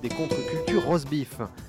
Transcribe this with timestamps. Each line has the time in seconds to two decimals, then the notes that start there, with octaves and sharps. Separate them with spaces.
0.10 E4
0.31 B4
0.68 F4